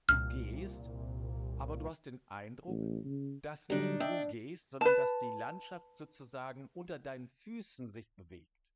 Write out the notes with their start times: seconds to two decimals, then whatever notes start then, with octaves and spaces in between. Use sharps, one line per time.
0.09 C2 A#2 F6
2.68 A1
3.05 C#3
3.70 D3 F#3 G3 D4 D#4
4.00 D4 D#5 E5 G5
4.81 B4 A5